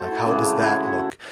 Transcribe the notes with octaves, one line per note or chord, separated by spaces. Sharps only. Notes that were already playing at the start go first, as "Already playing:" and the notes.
Already playing: A3 F#4 A4 C5
E4
C#3 E3 G#3 C4
A3
E4
F#4
F#4
A3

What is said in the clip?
Like, how does that look?